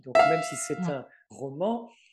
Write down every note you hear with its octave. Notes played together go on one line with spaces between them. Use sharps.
E5 F5